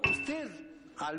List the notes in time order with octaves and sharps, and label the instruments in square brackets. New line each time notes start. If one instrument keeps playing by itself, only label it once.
[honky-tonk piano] E7